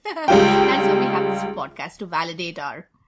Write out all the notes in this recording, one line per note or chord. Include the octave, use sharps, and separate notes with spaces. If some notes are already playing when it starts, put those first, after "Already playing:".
C#2 G3 G#3 F4 G5